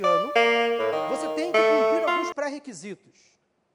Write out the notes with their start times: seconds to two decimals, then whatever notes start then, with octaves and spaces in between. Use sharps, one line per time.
0.04 D5
0.35 A#3
0.79 A2
0.92 D#3
1.54 A3
2.07 F4